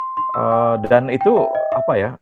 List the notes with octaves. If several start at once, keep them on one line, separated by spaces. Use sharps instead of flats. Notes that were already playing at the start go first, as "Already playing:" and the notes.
Already playing: C6
C6
E6
G5
G5
E5
D#5
E5